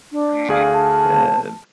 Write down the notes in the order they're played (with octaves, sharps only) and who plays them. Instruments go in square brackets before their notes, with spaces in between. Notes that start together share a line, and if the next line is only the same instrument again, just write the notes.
[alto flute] D4
[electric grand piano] D2 G#4 F5
[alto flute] A5